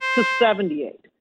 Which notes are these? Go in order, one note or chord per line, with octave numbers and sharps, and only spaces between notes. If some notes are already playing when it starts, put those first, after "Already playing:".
Already playing: C5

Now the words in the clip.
to 78,